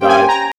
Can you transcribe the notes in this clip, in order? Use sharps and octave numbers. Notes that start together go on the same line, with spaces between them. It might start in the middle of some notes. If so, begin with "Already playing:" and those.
Already playing: A#3 C#4 G4 C5 G5
G#5
A#5